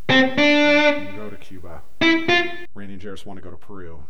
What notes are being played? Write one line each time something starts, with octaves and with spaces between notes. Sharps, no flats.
C4
D4
E4
F4